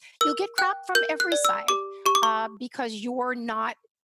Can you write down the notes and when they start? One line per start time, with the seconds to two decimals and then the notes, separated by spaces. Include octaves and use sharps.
0.21 A#4 E6
0.58 G5 F#6
0.95 A#4 G6
1.20 F#6
1.32 D5
1.45 E6
1.68 G4 D6
2.06 G4 C#6
2.15 D6
2.23 C#6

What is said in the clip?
you'll get crap from every side uh, because you're not